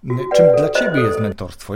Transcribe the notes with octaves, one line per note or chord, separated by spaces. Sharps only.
F#4
B4 D5 F#5
A4
C5 D#5
A4